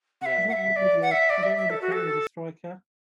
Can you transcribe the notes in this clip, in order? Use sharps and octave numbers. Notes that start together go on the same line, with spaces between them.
F#5
E5
F#5
E5
D5
F#5
E5
D5
E5
E5
A4
F#4
A4